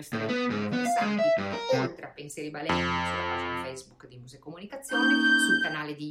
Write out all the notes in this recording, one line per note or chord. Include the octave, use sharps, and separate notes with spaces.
A2
B3
G#2
B3
F5
G#3
E5
G2
A#4
C3
F2
A#3 C#4 D#4 G6